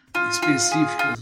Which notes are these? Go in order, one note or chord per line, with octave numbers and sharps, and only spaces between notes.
F4
F4
G#4
F4